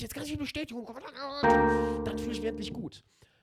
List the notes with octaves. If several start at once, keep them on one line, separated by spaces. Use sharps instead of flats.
D2 A#3 G5 A#5